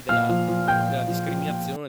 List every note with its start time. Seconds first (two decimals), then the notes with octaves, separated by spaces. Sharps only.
0.09 A#2 F5 F6
0.29 F3
0.48 F3
0.68 A#2 G5 G6
0.88 A#2
1.08 F3
1.28 F3
1.47 A#2